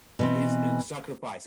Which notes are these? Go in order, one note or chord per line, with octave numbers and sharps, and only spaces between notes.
B2 E3 C4